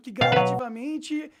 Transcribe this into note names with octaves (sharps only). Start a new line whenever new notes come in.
B2 F5
F#3 B4